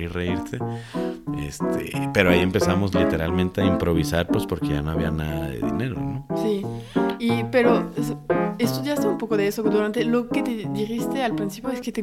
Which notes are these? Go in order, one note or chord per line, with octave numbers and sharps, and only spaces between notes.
A#3 D4
A#2
F#3 B3 E4
D3
F#3 B3 E4
C#3
F#3 A#3 C#4
F3
G#3 C#4 E4
F#3
A3 C4 E4
D3
G3 A#3 D4
D3
F3 A3
E3
A3 D4 F4
C#3
E3 G3
A#2
G3 A#3 C#4
A#2
F3 A3 C#4 E4
D3
F3 G#3
C3
E3 A3 C#4
D#3
G3 A#3 D#4
D#3
G#3 C4 D#4
C#3
E3 G#3 B3
D#3
B3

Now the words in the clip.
y reírse. Este, pero ahí empezamos literalmente a improvisar, pues porque ya no había nada de dinero, ¿no? Sí, y pero es- estudiaste un poco de eso durante lo que te dijiste al principio es que te